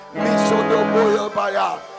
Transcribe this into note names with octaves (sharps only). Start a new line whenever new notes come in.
G#2 E3 G#3 C#4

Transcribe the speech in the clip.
Misodoboyobaya.